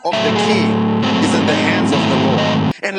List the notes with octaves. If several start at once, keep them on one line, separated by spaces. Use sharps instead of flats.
A2 F#3 A3 E5
G#4
G#2 F#3 A3 C4
D#4
G#2 D#3 F#3 A3 C4 E4
D#5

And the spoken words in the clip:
of the king is in the hands of the Lord. And